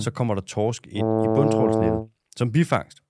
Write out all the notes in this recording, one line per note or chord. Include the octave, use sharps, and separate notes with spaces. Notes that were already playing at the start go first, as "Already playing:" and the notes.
A2